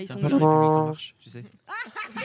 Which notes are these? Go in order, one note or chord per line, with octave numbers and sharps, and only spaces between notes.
D3
C#4
D#3